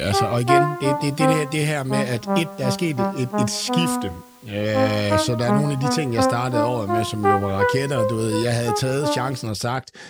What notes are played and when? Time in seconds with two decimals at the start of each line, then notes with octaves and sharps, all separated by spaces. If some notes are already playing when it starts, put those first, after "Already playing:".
0.13 G4
0.48 F4
0.84 D4
1.20 C4
1.91 G#3
2.27 G3
2.62 G3
2.98 G3
3.33 G#3
3.68 B3
4.75 C4
5.11 D#4
5.47 G#3
5.83 B3
6.18 C4
6.53 D4
6.89 F4
7.24 G4
7.60 B4
7.95 C5
8.31 B4
8.67 G#4
9.02 D4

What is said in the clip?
Altså, og igen, det, det, det, det, her, det her med, at et, der er sket et, et skifte. Uh, så der er nogle af de ting, jeg startede året med, som jo var raketter. Du ved, jeg havde taget chancen og sagt,